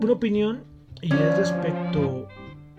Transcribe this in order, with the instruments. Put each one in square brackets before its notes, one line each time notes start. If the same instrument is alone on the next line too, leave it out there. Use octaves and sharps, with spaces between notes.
[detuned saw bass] F3 [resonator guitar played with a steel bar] C#4 [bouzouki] D5